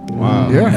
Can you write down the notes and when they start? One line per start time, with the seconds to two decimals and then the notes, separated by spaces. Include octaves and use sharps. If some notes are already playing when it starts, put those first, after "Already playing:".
Already playing: G3 C4
0.08 A#2
0.24 A#1
0.39 C4
0.54 G3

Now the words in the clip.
Wow. Yeah.